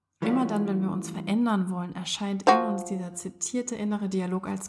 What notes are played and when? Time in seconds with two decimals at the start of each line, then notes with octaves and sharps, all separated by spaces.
0.22 E3 G3 A3 C#4 F4 F#4
2.47 F3 F#4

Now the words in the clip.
Immer dann, wenn wir uns verändern wollen, erscheint in uns dieser zitierte innere Dialog als